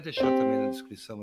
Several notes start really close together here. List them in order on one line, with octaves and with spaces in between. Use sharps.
C5 C4 G4